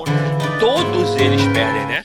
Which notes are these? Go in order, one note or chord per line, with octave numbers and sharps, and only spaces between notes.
D3 E3 F3
D#4 B4 D5
G#2 F#3 A#3 E4 F4
G#2 C#3
A#4 B4 G5
A4 C#5 E5 F5 G5 G#5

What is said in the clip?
monstro gigante. Todos eles perdem, né?